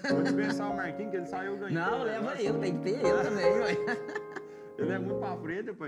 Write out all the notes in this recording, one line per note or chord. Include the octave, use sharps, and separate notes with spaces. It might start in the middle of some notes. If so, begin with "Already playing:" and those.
C#3 F#3 C#4 A#4 C#5
C#5 F5
A#4
A#4
D#3 A#3 C#4
G#4 C5
G#4 C5
G#4
A#2 F#3 C4 A#4
G#4 C5